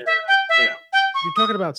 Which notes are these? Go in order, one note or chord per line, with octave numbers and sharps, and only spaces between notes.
E5
G5
E5
G5
C#6
D#6